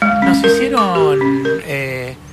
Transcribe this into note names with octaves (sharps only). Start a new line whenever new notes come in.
G#3
C#4
A#4
D6
G4
C#4
A#4